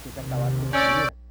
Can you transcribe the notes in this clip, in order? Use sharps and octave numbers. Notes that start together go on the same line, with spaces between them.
D#2 C3
C#4 D5 C#6 E6 G6